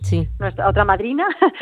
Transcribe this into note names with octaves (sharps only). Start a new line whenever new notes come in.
G2
A#1
A#2
D#2
G1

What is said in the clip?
sí. Nuestra otra madrina,